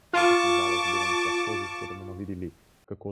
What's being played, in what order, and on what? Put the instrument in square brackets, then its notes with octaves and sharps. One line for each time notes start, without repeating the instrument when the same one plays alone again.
[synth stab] F4 [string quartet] A5 C#6 D6